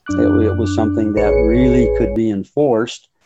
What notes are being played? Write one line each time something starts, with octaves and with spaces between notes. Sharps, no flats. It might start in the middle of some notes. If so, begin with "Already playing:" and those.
F#2 D4 D6 F#6
A1 G#4 B4 C#5 G#5 C#7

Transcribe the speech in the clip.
it, it, was something that really could be enforced,